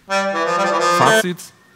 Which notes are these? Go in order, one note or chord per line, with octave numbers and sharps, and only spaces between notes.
G3
E3
F3
G3
F3
E3
F3
A#3
A3